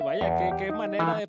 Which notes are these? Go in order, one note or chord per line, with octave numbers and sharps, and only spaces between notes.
E5
E2
G4
D#4
E3